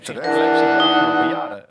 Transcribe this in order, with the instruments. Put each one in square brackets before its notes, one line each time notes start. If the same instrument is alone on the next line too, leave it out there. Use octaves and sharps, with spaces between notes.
[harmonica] E3 F#5 [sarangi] D4 [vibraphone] A#4
[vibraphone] D#4